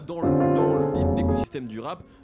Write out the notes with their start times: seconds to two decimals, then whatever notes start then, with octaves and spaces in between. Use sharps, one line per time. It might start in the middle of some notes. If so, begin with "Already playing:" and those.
0.22 F#2 D3 G3 C4 F4
0.40 F4
0.58 A4
0.76 G#4
0.94 F1 E2 C#3 F#3
1.28 G#4